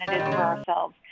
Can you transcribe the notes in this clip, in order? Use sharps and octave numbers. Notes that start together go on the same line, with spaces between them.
G3
D#3
A#2
C#3
G#3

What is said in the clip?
it is for ourselves.